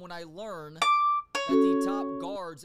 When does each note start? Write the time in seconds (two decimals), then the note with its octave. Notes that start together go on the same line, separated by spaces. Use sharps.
0.82 D6
1.35 C#5
1.49 C#4 F#4 A4